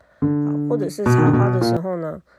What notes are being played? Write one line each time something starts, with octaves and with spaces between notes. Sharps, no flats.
D3
B2
D#3
D3
B2
A#2